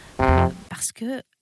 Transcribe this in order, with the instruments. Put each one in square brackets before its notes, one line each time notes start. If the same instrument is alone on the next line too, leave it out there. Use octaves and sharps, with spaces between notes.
[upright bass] F2 [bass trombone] C3
[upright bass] E2
F2